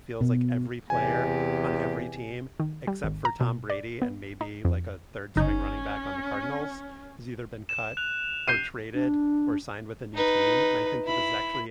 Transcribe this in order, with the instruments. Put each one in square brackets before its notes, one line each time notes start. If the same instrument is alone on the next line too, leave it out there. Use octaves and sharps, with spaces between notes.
[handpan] B2
[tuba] E2 [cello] C3 G4 [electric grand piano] G#5
[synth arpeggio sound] D#3
G3
G#1
A#5
B2
D5
B3
D#4
F2
[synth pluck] G1 D#4 [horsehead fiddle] C#4
[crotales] E7
F#6 F7
[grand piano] G6 C7 D#7
[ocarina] D4
[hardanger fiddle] D#4 B4
E4 B5